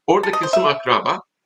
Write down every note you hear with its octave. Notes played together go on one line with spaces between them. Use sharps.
A4
D#5
C5
E5